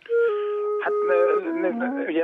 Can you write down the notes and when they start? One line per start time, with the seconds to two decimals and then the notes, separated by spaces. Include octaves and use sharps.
0.09 A#4
0.29 G#4
0.86 G#4
1.44 E4
1.70 A#3
1.81 B3
1.91 C#4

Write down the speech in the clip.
Hát ugye